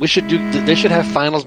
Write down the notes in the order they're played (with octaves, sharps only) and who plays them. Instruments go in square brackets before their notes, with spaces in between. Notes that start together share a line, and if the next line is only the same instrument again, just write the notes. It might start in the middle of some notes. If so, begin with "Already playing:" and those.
[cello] G#3 E4